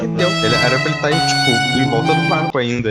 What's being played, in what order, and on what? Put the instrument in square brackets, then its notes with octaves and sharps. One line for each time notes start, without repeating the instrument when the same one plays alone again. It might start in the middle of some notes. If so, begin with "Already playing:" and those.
Already playing: [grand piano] E3
[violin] E5
[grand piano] C#3
D3
[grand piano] C#3 [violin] F#5
[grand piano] B2
C#3
D3
E3
[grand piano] D3 [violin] G5